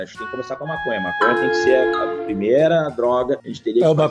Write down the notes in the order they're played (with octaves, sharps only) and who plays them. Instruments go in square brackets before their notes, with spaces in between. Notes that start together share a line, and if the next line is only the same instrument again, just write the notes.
[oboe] F#4
G#5
[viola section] D3 F4 [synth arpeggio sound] B5 E6 G6
[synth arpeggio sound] D#6